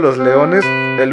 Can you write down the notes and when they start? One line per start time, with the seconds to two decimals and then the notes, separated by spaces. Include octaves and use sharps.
0.19 C4
0.62 C3 B4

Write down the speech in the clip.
los leones, el